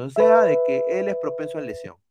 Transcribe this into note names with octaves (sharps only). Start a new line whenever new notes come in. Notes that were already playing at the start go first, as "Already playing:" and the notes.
B4 E5